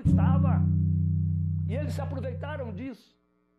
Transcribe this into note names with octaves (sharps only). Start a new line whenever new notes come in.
F#2 D#3 F#3 D4